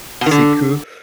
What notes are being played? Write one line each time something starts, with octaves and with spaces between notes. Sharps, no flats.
B2
D#3
D3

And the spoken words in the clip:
c'est que